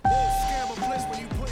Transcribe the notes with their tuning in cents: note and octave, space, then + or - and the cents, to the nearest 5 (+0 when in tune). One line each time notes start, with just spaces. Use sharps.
G5 -15
G5 -35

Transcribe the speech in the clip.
Scam a bliss when you put